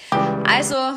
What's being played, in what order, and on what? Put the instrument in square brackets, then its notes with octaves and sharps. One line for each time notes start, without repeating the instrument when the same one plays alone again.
[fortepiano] C#2 C#3 E3 G3 [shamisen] G4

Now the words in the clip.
Also,